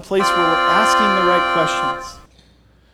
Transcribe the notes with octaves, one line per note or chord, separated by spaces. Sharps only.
C4 F4 D5 G5